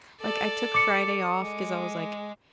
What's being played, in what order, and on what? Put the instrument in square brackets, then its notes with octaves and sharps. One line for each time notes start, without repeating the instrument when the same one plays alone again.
[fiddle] A4 D5
[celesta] D6 C#7
[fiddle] G#3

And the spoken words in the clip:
Like, I took Friday off because I was like,